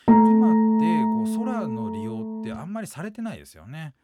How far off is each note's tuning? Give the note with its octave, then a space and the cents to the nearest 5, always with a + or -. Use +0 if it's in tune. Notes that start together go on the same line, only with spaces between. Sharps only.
A3 +0 A#5 +0